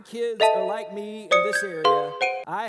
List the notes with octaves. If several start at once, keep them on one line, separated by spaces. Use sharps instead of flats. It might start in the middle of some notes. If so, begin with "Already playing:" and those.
A4 D#5 E5 A5
C5 D5 D#6 C#7
G6 G#6
G#4 B4 F5 C6
C5 F#5 D7 D#7